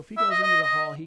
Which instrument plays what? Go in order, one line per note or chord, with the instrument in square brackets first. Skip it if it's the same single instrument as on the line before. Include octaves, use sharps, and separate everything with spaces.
[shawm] E5
D#5
D#5
D#5